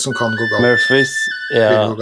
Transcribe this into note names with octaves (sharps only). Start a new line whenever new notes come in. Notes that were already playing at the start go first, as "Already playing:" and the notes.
F#6
A6
A6
F#6
A6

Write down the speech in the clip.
som kan gå galt. Murphys ja, galt,